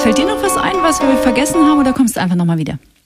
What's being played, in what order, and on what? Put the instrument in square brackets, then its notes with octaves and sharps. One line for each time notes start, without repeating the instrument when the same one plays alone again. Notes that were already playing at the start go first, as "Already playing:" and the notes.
Already playing: [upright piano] C4 D4 [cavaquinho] F#4
[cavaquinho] A4
F#4
F#4
[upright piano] C4 D4 [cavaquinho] D#4
[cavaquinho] D#4
F#4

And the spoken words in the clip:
Fällt dir noch was ein, was wir vergessen haben oder kommst du einfach nochmal wieder?